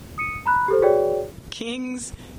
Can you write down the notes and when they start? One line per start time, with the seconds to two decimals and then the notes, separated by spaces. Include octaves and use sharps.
0.18 D#6 C#7 D#7
0.46 A#5 B5 F#6
0.68 G4 A4 C5
0.82 F#4 G#4 B4 C#5 D5 G5